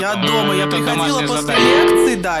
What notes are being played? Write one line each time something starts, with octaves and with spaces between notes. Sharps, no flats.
D3
F4 G4 A4 B4 D#5